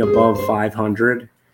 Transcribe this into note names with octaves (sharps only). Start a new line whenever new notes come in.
G#4
C5
C5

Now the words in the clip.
above 500,